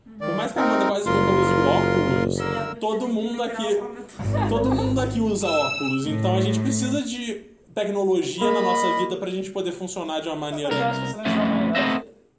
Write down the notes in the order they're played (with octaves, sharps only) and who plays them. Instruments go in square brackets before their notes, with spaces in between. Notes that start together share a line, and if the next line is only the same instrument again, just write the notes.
[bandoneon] D#3 D5
C4 D#4 A#4
[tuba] F#1 [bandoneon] F4 A#4 C6
[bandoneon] D3 A#4 E6
[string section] G#1
E6
A2
[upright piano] A#3 [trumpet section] D#5 B5
[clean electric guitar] C2 A#4
F2 A3 B3 C#4 C5 E5
A3 B3 C4 C5 D#5 E5